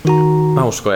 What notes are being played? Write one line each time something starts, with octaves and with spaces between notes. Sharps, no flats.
D#3 F#4 A#5